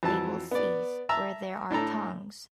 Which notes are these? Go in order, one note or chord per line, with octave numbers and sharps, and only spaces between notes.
F2 E3 F#3 A5
B3 D5
E5 A5 A#5 E6
A2 D4 A4 A#5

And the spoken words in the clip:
they will cease. Where there are tongues,